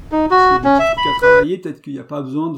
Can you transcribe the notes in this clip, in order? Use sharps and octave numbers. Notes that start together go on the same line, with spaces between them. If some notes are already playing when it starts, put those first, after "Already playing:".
D#4
F#4
C#4
E5
B5
B4